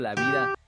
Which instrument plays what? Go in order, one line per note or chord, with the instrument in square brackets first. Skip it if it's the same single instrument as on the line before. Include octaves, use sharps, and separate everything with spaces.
[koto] G4